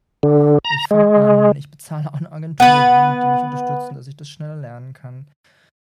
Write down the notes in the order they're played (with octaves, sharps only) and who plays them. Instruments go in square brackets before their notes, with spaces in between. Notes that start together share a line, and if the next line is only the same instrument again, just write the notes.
[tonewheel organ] D3
A#5
G#3
[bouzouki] B3 B4